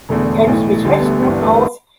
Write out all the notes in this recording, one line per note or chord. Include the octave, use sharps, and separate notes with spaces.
E1 E2 D3 A3
B1 A2 E3
D2 D3 G3
B3
A3
G1 G2 E3 B3
A3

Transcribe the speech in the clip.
kenne ich mich recht gut aus